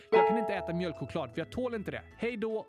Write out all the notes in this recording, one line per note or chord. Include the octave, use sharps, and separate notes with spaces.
A4 E5 G#5 A#5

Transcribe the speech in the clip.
Jag kan inte äta mjölkchoklad för jag tål inte det. Hej då!